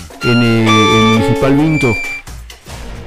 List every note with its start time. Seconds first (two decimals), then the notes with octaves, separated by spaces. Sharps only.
0.22 F6
0.62 A4 D6
1.19 C#4 A4
1.69 D7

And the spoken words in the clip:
en, eh, en Municipal Vinto